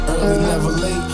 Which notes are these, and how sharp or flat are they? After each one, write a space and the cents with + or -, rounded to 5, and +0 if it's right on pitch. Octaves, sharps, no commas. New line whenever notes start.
G#3 -40